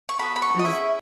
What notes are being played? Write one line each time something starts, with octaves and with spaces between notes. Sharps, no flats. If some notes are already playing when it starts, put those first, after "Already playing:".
C#6
B3 F#4 A4 B5
B5
C#6
D#5
C#4 E4 G#4 E5